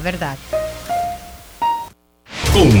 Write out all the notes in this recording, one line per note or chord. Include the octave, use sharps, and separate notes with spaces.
D#5
F5
A#5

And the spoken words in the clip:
verdad. Con